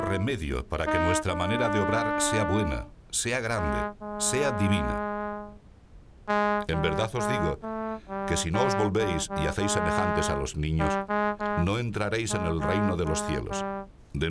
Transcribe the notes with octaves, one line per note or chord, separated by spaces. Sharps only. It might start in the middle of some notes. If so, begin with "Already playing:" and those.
Already playing: E4
D#4
D4
G#3
G#3
G#3
G3
G#3
A3
G3
G3
G3
G3
G#3
G3
G#3
G#3
G#3
G#3
G#3
G3